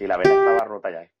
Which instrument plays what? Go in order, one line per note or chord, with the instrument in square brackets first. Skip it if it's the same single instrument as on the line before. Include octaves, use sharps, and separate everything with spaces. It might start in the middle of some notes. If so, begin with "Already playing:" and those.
[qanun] G4